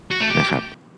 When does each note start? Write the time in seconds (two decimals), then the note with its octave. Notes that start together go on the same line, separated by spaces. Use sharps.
0.11 F#4
0.21 A3
0.30 G4